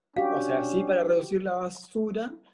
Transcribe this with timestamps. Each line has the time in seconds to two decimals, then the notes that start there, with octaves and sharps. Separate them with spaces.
0.16 C#4 D4 F#4 G4 F5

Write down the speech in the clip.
o sea, sí para reducir la basura,